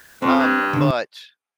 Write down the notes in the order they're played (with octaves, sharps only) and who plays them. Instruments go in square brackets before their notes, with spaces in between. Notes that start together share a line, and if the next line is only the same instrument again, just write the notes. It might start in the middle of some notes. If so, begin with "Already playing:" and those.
[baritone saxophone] F2 [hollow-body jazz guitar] C4
[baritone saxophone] G2
[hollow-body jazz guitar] D3